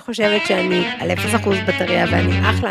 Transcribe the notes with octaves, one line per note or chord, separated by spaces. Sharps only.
D#4
E4
F4
E4
D#4
A#3
B3
G2
G3
G#3
A3
C#4
A#3
F#2 A3
G#3
G3
F#3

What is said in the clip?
חושבת שאני על 0% בטריה ואני אחלה,